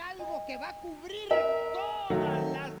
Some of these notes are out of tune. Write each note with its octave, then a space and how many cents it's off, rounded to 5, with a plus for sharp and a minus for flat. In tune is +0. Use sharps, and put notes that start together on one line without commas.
D#5 +0 G#5 -40
A#4 +0 E5 -25
D#3 +0 F#3 +0 A3 +15